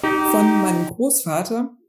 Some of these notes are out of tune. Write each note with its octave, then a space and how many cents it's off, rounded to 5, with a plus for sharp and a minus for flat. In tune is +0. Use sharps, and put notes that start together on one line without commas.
D#4 +0 G4 -30